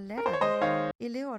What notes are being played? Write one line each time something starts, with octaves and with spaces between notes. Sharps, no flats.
A#4
C5
C#5
G#3 C5 D#5
D#3 C#5 F5